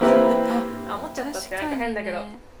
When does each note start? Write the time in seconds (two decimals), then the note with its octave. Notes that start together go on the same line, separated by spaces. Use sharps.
0.01 A#3 C4 E4 G4 B4